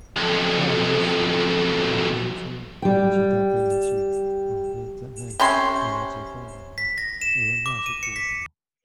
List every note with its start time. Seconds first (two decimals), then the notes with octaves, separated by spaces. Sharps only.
0.17 B1 F2
2.82 G3 G5
5.40 C3 C#4 C6
6.78 B6
6.98 A#6
7.21 E7
7.66 D6
7.86 D#7
8.03 C#7
8.16 B6